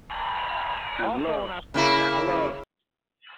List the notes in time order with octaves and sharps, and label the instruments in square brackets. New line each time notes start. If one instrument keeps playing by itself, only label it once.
[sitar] C#3 A#3 E4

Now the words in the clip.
That's also love. on our That's Spotify love.